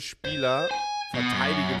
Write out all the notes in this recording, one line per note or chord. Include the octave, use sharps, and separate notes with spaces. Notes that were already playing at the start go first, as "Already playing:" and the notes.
C5
G#5
B2
F#2